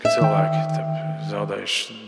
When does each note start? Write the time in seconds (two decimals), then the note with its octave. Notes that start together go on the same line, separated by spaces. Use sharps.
0.05 E5
0.21 D#3 G5